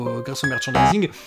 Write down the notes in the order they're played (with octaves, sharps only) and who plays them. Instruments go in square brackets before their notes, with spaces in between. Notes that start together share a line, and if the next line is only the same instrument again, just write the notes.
[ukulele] C5
[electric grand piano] G#6
[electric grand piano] C2 [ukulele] C#5 F#5 G#5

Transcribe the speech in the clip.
grâce au merchandising,